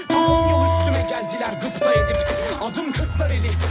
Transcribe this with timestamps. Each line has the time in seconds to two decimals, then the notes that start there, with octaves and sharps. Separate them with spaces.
0.10 E4
1.81 D5